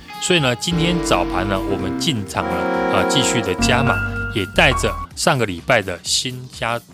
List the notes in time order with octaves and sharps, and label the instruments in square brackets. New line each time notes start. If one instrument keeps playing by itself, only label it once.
[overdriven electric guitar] G#4
[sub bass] F#1 [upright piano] D3 [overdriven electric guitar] G3 A#3 [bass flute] E4
[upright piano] C3
[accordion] F#3 A#3 C4 E4 A#4
[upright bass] G1 A3 [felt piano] A#3 E7
[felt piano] F6
[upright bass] D#1
[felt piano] C#6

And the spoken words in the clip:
所以呢，今天早盘呢，我们进场了啊，继续的加码。也带着上个礼拜的新加